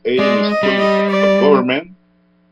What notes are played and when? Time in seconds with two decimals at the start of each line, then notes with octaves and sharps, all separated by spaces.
0.18 G#3 D5
0.49 D#5
0.63 G3
0.78 D#5
1.09 D5